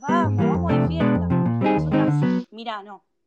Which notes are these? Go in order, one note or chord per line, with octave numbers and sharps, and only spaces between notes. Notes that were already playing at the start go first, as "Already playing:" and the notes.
G3 B3
G#2
E3 G3 A#3
F2
C3 F3 A3 D4
E2
B2 G#3 B3 D4
F2
C3 F3
A#2
G3 C4 D#4 G#4
D#2
D#3 G#3 C4 D#4
D3
F#3 B3